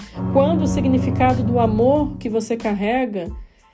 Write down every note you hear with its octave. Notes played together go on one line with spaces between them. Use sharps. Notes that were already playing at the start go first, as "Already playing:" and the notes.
F#2 A#2 F#3